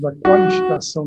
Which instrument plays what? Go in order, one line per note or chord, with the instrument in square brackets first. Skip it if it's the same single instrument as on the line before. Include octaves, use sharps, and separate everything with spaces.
[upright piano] F#4